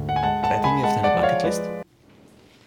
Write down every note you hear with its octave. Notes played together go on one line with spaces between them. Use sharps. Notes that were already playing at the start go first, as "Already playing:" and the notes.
Already playing: D2 G#2
F#5
G#5
G#3 F#5 A5
F#5 A5
G#3
G#5 B5
G#3 F#5 A5
D5 F#5
F3
C#5 F5
G#3 B4 D5